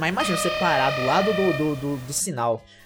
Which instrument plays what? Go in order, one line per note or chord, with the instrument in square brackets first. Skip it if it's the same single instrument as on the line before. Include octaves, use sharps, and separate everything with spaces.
[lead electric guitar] D5 D#5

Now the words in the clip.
Mas imagina você parar do lado do, do, do, do sinal.